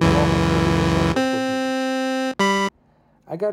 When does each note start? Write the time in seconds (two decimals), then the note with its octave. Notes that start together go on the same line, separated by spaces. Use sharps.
0.01 C#2 F#2 E3
1.16 C4
2.39 G3 B5